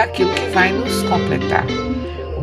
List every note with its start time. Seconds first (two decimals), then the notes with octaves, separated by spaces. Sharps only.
0.21 A4
0.32 D4 G4
0.54 F4
0.59 B3 G4
0.87 G3 A4
1.04 A4
1.14 A2 G4
1.42 D4 G4
1.69 B3 A4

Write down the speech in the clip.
aquilo que vai nos completar. O